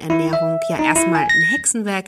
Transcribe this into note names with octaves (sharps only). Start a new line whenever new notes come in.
E4
E5
D#4
E4
G#5
A#6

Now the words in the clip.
Ernährung ja erstmal ein Hexenwerk